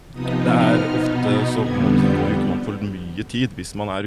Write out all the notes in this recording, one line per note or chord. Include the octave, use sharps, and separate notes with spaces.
C3 F3 B3 D#4 D#6
F6
B2 B3 D#4
F2 D3 G3 B3 G#6
G6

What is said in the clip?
det er ofte så på en måte bruker man for mye tid hvis man er